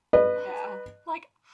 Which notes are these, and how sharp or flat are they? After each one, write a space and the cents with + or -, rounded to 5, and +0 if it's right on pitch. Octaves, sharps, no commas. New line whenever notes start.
B4 +0 D#5 -35